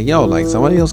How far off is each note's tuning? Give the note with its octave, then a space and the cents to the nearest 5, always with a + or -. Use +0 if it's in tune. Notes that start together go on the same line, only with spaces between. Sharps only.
E3 -10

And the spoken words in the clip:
yo, like somebody else